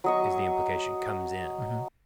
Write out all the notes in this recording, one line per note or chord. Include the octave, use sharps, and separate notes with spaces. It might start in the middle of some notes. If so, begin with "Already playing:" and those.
F#3 D#5 C#6